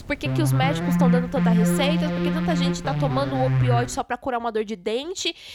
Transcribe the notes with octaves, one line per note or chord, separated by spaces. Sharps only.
C3
E3
F3
F3
F3
D3
C3
C3
B2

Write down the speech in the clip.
Por que, que os médicos estão dando tanta receitas? Porque tanta gente está tomando opioide só para curar uma dor de dente.